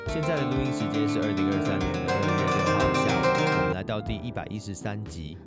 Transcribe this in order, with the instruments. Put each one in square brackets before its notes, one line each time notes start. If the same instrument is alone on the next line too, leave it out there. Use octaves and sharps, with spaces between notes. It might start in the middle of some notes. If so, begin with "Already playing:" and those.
Already playing: [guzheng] A#4
A3
C4
D3
A3
A3
D3
D3
A3
A3
D3
D#3
C3
F#3
F#3
F#3 C5
D#3
D5
C3
F#3 D5
D5
D#3 C5
C3 C5
C4 D5
F#3 A#4
C4 C5
D#3 A#4
C5
C4